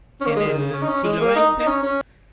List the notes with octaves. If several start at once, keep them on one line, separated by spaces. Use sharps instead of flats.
C#4
A#3
G#3
D#3
C#3
C#4
D#4
C#4
G#3
A#3
D#4
D#4
C#4
C#4